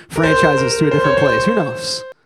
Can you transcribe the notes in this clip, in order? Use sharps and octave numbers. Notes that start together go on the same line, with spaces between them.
A#4
C5
A#4
C5
C#5
C5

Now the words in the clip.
franchises to a different place? Who knows?